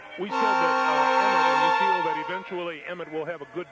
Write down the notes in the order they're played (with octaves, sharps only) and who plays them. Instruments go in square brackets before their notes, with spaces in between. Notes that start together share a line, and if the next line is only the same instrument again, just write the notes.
[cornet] C4 [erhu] A#4 [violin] C5 C#6 [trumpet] A5